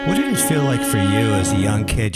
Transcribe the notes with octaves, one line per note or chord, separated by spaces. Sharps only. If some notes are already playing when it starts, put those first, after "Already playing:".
Already playing: B2 C#4
A1 A2 E3 B3 C#4 D4
F#1 E2 C#3